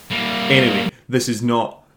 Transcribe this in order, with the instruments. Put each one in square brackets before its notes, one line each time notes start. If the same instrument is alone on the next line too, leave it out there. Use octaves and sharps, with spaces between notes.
[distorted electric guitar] G3 A#3